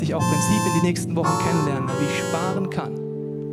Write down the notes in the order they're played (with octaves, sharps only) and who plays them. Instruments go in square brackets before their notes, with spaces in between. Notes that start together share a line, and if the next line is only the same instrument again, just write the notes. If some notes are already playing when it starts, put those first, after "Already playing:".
[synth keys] A#2 F3 [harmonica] C5 A5
[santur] F#3 F4 C#6 [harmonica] A4
[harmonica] C#4